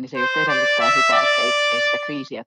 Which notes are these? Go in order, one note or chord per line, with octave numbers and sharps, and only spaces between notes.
C5
D5
E5
D5